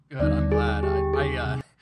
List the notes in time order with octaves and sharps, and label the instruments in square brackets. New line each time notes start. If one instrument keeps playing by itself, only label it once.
[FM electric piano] D#2 D3 G3 B3 D#4 [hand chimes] D5
[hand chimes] G#4
G4
G#4
[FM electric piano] C3